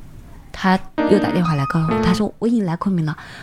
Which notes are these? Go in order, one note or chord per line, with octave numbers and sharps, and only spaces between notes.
A#3 D4 D#4
D#6
A#2 A3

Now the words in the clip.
他又打电话来告诉我，他说我已经来昆明了。